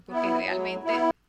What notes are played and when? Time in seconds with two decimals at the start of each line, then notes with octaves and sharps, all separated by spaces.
0.09 B3 E4
0.47 F#3
0.84 B3 E4